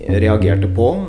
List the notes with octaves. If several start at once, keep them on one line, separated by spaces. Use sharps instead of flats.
F#2
F#2
G2
F#2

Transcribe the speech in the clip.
reagerte på,